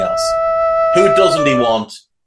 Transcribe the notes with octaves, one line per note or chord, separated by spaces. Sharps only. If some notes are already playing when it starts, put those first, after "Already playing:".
Already playing: E5
E5
D5